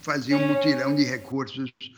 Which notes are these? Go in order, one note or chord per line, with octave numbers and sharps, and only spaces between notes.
C#4